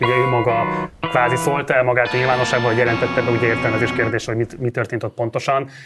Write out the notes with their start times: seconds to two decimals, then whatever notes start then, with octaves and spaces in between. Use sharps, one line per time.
0.03 B4 F5 C#6
0.48 D#3 F#3 F4 B4
1.04 E3 B4 F5
2.07 A#3 B4 A5
2.85 F2 B2 C#4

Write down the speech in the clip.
Ugye ő maga kvázi szólta el magát a nyilvánosságban, vagy jelentette be ugye értelmezés kérdés, hogy mit, mi történt ott pontosan.